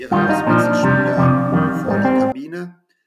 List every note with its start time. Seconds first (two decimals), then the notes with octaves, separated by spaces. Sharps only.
0.11 G2 D#3 G3 F4
0.30 D#4
0.47 A#2 F3 D4
0.83 F2 C3 G3
1.17 F2 C3 F3
1.52 F2 D#3 G3
1.87 G#2 A#3
1.91 G3
2.05 C4